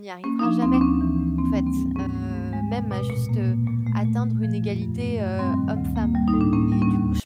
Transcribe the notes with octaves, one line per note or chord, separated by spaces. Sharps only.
A#3 C#4
D#4
F3 D4
D2 C4
D4
D2 C#4
E3
D2
A#3 C4
G3
C4
G#2
G#2 C#4
A3
G#2
G#3
B2
B2
A#2
A#3
A#2
A#2
A3
A#2
A3
F3
F2
G2
A3
G2
G3 C4
D#3
D2
A#3
G3
D#4
A2
D4
A#3 C#4
G3
C#4
D#2